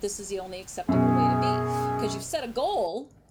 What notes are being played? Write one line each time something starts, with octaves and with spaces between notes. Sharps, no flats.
F#2 B2 G#4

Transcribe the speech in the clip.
this is the only acceptable way to be? Because you've set a goal